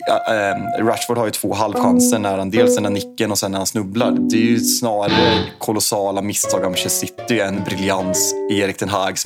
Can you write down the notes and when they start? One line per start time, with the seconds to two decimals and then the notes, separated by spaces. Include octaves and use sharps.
0.01 F5
1.75 B3
2.57 B3
4.03 B3 D4 F#4
5.08 F#2 C3 E4 A4
6.44 F#2 E4 C#5
6.74 F#3 E5
7.18 F4 D5
7.54 G#2 D4
7.99 D#3 D#4
8.13 D4 G4